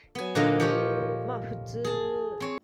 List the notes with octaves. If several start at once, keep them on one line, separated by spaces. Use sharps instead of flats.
B3 G#5
A#2 D3 F#3 A#3 D#4 F4
F3 G4 C#5
G#4 A5
C4 C#5